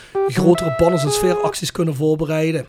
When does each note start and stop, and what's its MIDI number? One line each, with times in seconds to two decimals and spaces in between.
0.15 0.28 67
0.37 0.51 54
0.55 1.04 76
1.07 1.50 68